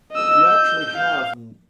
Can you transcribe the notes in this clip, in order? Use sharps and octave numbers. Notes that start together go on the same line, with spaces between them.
D#5 E6
G6
F5